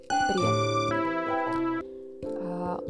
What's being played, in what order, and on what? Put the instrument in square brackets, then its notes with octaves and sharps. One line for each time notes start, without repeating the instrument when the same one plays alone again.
[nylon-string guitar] D4 G5 G#5 [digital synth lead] F#6
[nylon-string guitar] D2 A2 D4 [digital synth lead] D6
[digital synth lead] E4
[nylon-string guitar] E3
B4 E5 G5
B2 A5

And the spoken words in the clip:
prijať.